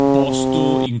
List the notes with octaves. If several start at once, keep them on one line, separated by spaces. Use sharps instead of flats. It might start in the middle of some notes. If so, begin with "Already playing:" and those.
Already playing: C#3
C3